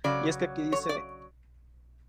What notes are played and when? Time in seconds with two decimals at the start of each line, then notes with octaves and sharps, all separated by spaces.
0.04 C#3 F#3 D5
0.72 C#5
0.89 D5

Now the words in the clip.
Y es que aquí dice,